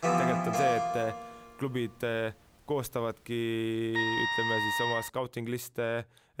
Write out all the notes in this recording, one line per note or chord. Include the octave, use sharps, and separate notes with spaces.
E3 F3 G3 B3 C4
A#3 F4 D5
A#5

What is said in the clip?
tegelikult on see, et klubid koostavadki ütleme siis oma scouting liste,